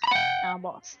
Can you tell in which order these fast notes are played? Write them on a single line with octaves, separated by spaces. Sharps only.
A#5 B5 F#5 G5